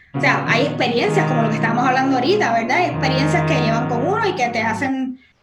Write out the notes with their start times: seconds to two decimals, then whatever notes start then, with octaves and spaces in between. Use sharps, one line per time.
0.14 A#2 C#3 F#3 B3 F#4
0.46 D#3
1.07 B2 D#3 G#3 C#4 F4
1.99 B2 G#3 C#4 F4
2.91 F2 D#3 F3 G#3 C#4 F4
3.84 G#2 F#3 B3 F#4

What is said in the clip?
O sea, hay experiencias como lo que estábamos hablando ahorita, ¿verdad? Hay experiencias que llevan con uno y que te hacen,